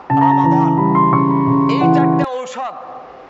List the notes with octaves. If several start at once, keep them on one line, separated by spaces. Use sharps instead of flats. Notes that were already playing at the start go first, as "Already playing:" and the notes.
C#3 A5
A#5
A5
E3 A#5
G3 B5
C6
C#3 C#6
B5
C#3
E3 F#5